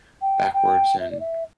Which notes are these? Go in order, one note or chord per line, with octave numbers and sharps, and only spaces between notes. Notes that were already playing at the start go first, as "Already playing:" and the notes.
G5
G5
E5
D5
E5